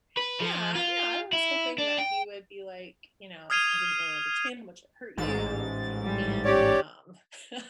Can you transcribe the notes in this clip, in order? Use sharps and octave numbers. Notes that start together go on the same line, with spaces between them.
B4
F3
F4
E4
D4
G5
D#6 F6 G#6 C7 D#7 F7
A1 G#2 A6
G3
C#4 G4 C#5 D5